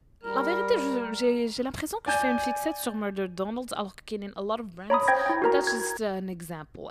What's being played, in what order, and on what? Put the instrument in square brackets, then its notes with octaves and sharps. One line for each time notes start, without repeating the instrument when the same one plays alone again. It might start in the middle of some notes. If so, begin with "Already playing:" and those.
[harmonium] G3 A#4
[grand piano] D5 G#5 G6
[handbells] C#5 A#5 B5 D#6
C5 G5 G#6 A#6
E4 G5
F#4 A#4 A#5
G#6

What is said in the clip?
la vérité, j'ai l'impression que je fais une fixette sur Murder Donald's alors qu'il y a a lot of brands, but that's just an example.